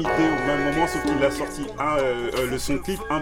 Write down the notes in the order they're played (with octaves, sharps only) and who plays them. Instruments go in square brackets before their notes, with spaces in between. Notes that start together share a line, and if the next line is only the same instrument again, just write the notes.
[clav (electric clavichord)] A#1 G#2 [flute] F#4
[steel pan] D4 G#4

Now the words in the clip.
idée au même moment sauf qu'il a sorti un, euh, euh, le son clip un